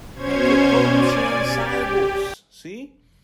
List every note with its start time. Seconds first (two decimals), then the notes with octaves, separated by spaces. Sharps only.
0.14 B2 C#4 C5 C#5 G#6
0.84 D5 G#5
1.46 G4